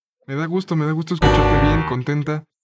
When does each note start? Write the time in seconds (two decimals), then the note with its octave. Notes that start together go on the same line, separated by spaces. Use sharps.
1.22 G#1 D#2 B3 D4 F#4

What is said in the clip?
Me da gusto, me da gusto escucharte bien, contenta.